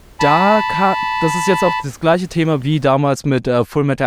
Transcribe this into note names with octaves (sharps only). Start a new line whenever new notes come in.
A5 B5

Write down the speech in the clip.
Da ka das ist jetzt auch das gleiche Thema wie damals mit äh, Full Metal